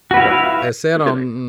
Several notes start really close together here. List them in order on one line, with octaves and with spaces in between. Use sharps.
F#4 B4 E4 F5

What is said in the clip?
ja. Jeg ser han,